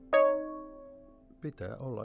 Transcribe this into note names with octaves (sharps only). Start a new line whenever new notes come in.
D#4 C#5